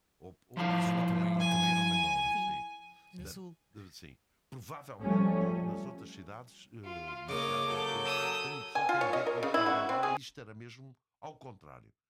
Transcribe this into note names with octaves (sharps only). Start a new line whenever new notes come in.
F3 E4 F5
G#5
F3 G3 A3 C#4
F4
C#3 A#3 C#5 D#5 D6
F#3 A4 G6
D#6 E6
G#5
F4
C#5
D#5
A#4
C#3
E4
F#4
C4
G#4